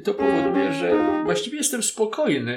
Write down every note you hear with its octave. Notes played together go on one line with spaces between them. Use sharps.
C#4 G#4
G4
F4
G4
C#4
D#4 G#4
F4
G4
G#4